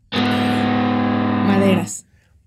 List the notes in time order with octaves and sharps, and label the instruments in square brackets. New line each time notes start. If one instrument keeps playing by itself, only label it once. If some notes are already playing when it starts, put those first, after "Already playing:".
[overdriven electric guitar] G#2 B3